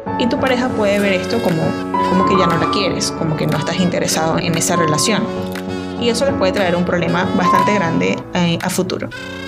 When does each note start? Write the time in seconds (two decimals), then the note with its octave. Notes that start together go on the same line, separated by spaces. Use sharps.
0.06 F#2 A5
0.38 F#2
0.70 F#2
0.99 F#3
1.31 F#2
1.62 F#2
1.93 F#3 B5
2.17 C6
2.24 D3
2.35 D6
2.40 E6
2.56 F#2
2.64 D6
2.87 D3
3.17 F#2
3.49 F#2
3.80 F#2
4.11 F#3
4.42 F#2
4.73 F#3 C6
5.05 F#3
5.36 F#2
5.67 F#2
5.98 F#2
6.28 F#2
6.60 F#2
6.91 F#3
7.22 F#2
7.43 C6
7.53 C3 B5
7.84 C3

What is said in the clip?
y tu pareja puede ver esto como, como que ya no la quieres, como que no estás interesado en esa relación. Y eso les puede traer un problema bastante grande eh, a futuro.